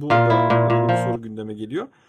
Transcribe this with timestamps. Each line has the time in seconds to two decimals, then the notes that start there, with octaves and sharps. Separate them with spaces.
0.10 A#2 F4
0.30 E4
0.50 A#2
0.70 A#2
0.89 F3